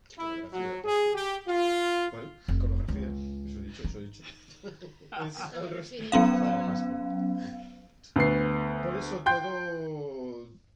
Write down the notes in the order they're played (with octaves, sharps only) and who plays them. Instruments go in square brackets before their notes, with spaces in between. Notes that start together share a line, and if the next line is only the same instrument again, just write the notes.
[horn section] E4
F#3
G#4
G4
F4
[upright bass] F1
C#2
D#4
[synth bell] F#3 B3 C#4 F5
[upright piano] D2 B3 C7
G5 C6 G6